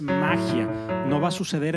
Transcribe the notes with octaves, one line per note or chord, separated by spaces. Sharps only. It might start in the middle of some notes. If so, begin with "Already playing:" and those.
F#3
A2
A2
A2
F#3
F#3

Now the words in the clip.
magia, no va a suceder